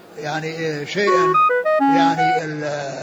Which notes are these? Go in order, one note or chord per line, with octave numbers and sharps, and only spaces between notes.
F#4
D#6
B4
D#5
C#4
F#5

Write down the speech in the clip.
يعني شيئا يعني